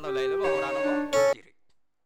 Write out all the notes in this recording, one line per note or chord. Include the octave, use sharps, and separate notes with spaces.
G4
D#3 C#5
D4
C#4 A4